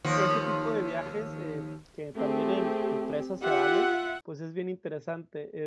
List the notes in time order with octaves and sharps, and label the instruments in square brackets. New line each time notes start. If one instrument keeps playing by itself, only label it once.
[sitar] D#2 F3 F#4
[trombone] A3 [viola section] C4 G4 G#4
[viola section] F4 E5 F#5 [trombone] G4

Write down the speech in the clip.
ese tipo de viajes, eh, que también en empresas se vale, pues es bien interesante.